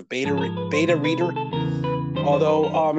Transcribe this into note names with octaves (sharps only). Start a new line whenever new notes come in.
G#2 F3 G#3 A4
A4
A#4
B4
C5
C3 D#3 G#3 C5
B4
A4
A4
E2 C#3 E3 A#4
B4
F#2 D#3 G3 C5
C5
B4
A#4
C5